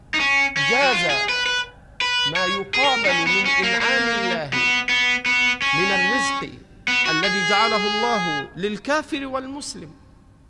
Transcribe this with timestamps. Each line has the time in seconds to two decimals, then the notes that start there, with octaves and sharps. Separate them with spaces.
0.14 D#4
0.20 C#4
0.57 C#4
0.81 F#4
0.93 F4
1.10 G#4
1.29 B4
1.46 B4
2.01 B4
2.36 C#5
2.74 G#4
2.84 A#4
3.05 D#4
3.09 C#4
3.27 B3
3.46 C#4
3.63 A#3
3.81 A#3
4.53 B3
4.89 B3
5.26 B3
5.62 C#4
6.88 B3
7.06 F#4
7.24 G#4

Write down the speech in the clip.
جاز ما يقابل من إنعام الله من الرزق الذي جعله الله للكافر والمسلم.